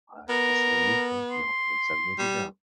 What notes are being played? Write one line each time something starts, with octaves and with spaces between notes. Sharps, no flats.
B3 A#4
C6
G3